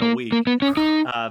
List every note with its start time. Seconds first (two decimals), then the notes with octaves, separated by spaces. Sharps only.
0.02 A#3
0.32 A#3
0.47 B3
0.62 C#4
0.77 D#4